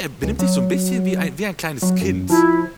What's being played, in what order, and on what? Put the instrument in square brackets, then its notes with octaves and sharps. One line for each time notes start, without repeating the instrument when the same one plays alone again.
[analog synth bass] C#2
F#3
F#3
F#2
[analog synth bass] F3 [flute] E4